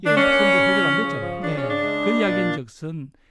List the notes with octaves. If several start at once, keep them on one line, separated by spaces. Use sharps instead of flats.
D4
A#3 C#4
G3
C3
F3
C#3
F3
C#3 D4
C#4
C#3
D4
G#3
G3
A#2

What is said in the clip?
예. 그런데 해결 안 됐잖아요. 예. 그 이야기인즉슨